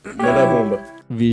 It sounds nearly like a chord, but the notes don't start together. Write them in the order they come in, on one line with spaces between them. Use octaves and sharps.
G4 C#5 E4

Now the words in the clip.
Manda a bomba. Vixe.